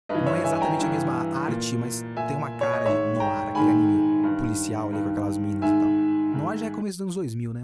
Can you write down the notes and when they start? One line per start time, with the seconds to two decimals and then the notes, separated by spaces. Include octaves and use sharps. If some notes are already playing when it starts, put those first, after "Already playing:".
0.09 G2 E3 B4 D#5
0.26 C#5 E5
0.44 E5 G#5
0.55 G#5
0.61 G5 A#5
0.79 G2 E3
1.48 A#2
2.16 A#2 E5 G#5
2.61 C#5
2.73 D#5
2.85 G#2 D#3 C#5 E5
3.20 G5 A#5
3.55 G#2 D#3 G#5 B5
4.24 G2 D#3
4.93 G2 D#3
5.61 G#2 D#3 E5 G#5
6.31 G#2 D#3